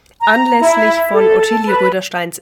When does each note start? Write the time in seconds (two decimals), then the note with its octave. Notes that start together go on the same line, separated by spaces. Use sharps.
0.21 A#5
0.60 E4
1.13 A4
1.39 A5
1.67 B4